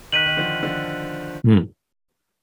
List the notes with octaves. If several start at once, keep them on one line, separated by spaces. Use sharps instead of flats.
D#3 F#6 B6 D#7 F#7
D#3
D3 F3
D3 F3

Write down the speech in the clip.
Hm.